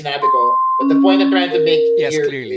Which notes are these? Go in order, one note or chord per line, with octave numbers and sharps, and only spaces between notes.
C6
C#4
A#4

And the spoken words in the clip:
sinabi ko. But the point I'm trying to make yes, here clearly.